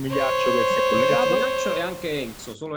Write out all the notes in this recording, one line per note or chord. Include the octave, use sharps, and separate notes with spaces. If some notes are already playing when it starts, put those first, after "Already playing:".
C5 C#5